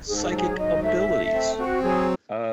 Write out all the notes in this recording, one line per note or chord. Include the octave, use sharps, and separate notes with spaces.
G#2 G#4
A4
G#4
A4
F#3 G#4
G#2 D#5
A3 E5
A3
C4
C4 F#4
F#3 G#4